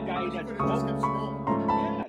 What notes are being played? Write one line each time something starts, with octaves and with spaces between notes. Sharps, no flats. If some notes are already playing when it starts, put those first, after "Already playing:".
Already playing: C#2 C#3 F#3 A3 C#4
D6 E6
C#2 C#3 F#3 A3 C#4 C#6 D#6
B5 C#6
G#2 F3 A3 C#4 A#5 C6
A5 B5